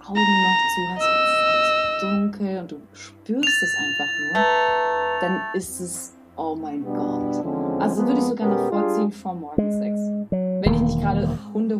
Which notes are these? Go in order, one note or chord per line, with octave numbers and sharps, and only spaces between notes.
A#5
D#5 E6
A6 F7
A3 B4 A#5
B2 G3 B3 D4
E2 D3 F3 G#3 C4 C#4
F2 F3 G#3 A#3 B3
B2 G#3 B3 C#4 G4 A#4
G3 D4 F4 G4 G#4
G#3
F#3
E1 D#3 A#3